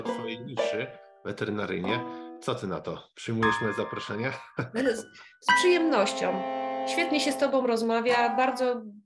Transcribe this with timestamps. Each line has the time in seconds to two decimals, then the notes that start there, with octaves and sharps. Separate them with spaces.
0.05 A#3 B4
0.57 G4 A#4 D5 E5
1.84 B3 E4
3.42 A#5 C6 D6 D#6 G#6 A6
4.85 F#6
5.49 C#3 A3 C4 B5 G6 B6
8.09 B3 F4 C#5 E5 G5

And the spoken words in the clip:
Dobrze. Twojej niszy weterynaryjnie. Co Ty na to? Przyjmujesz moje zaproszenie? Z, z przyjemnością. Świetnie się z Tobą rozmawia. Bardzo